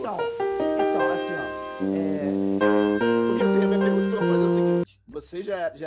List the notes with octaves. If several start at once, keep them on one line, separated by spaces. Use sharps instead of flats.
A#4
G4
D#4
G4
C5
G2
G2
G#2 C5
A#2 A#4
G3 A#4
C5
F3 A#4